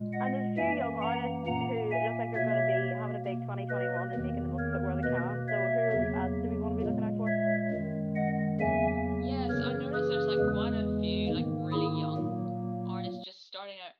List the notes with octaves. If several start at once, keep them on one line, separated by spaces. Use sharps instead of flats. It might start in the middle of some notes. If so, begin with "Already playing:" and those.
Already playing: A#2 G#3
D#5 F#5
F#2 E3 A#3 E5 G#5
F#5 A#5
A#2 A#3 F#5 A#5
E5 G#5
B2 A#3 C#5 E5
B2 A#3
B4 D#5
E2 D#3 A#3
A#4 C#5
B2 A#3 B4 D#5
C#5 E5
E2 C#3 F#3 A#3
A#2 G#3
C#5 E5
F#2 D#3 G#3
D#5 F#5
E2 C#3 F#3 A#3 E5 G#5
F#2 C#3 E3 A#3 A#4 C#5
G#4 B4
E2 C#3 E3 G#3
G#2 D#3 A#3
E4 G#4
A#2 F#3 A#3